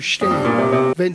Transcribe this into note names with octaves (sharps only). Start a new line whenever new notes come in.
F2
G2
A#2
C3
C3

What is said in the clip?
stehen, wenn